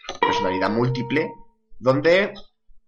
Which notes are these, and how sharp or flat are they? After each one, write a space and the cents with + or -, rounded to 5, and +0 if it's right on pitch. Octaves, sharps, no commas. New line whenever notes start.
A#4 +0 B5 -45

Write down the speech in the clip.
personalidad múltiple, donde